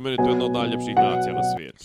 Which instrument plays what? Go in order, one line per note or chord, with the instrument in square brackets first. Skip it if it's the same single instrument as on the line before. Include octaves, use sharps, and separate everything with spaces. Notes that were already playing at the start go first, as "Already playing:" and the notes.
[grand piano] B2 F#3 B3 G#5
B2 F#3 B3
B2 F#3 B3 F#5
B2 F#3 B3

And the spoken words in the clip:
meni je to jedna od najljepših nacija na svijetu.